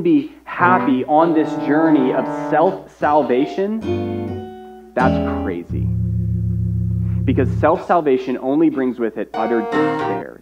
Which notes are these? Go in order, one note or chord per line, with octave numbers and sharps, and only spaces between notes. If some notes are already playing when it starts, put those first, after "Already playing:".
B2 G3 B4
D3 D#3
G#4 F5
G2 A3 B3 F4
F#4
E2 G#3 C#4 G4 D5 E5
D#2 A2 F3
A#3 F#5
A#2 D#3 C4
A#2 G4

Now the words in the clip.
be happy on this journey of self salvation, that's crazy. Because self salvation only brings with it utter despair.